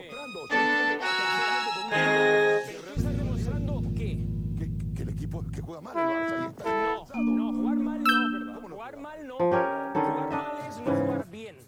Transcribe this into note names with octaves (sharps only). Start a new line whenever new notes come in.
D#6
B3 D4 A4 A5
F#4 G#5 A#5 E6
F2 D#3 G#3 G#5 A#6
G#1 F2 A#2
E4
E4 A4
A#3 D4
E6 G6
F3
C#4 G4 A#4 C#5
D3 D#3 C#4 A4
D4 D#5 E5
G#2 C#3 E3